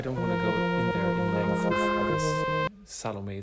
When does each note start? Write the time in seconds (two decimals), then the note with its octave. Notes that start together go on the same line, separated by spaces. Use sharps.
0.17 F3 A#4
0.56 F3
0.95 F3
1.33 G#3
1.71 F4 C5
2.10 D#3
2.48 D#3